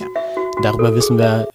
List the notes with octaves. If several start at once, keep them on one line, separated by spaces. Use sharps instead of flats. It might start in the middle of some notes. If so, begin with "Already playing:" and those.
Already playing: F#4
E5
F#4
F#4
A4
G#4
E5